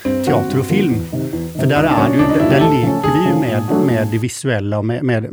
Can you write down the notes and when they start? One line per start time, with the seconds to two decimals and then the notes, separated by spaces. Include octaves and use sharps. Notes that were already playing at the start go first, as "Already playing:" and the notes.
0.05 G2 C4
0.26 D3 F3 A#3 F#4
0.48 G2
0.69 D3 F3 A#3
0.90 E2
1.12 C3 D#3
1.33 E2
1.55 C3 D#3
1.76 C#2 D#4
1.91 D4
1.97 C#3 F#3 A#3 C#4
2.19 C#2 D4
2.29 D#4
2.40 C#3 F#3 A#3 E4
2.51 G4
2.61 D2 A4
2.83 C#3 F3 A3 C#4
3.04 D2 G#4
3.25 C#3 F3 A3 C#4
3.47 A#2
3.68 F#3 A3 D4 F#4
3.90 A#2